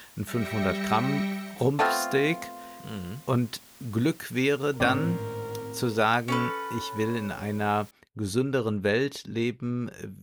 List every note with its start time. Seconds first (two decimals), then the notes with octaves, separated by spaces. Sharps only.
0.25 G3 E5 G5 A#6 C#7
1.79 A3 B3 C4 F4
4.80 G#1 A2 C4 C#4 A#4 D5
6.28 C#4 A4 B4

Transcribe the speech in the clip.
ein 500 Gramm Rumpsteak. Mhm. Und Glück wäre dann zu sagen, ich will in einer gesünderen Welt leben.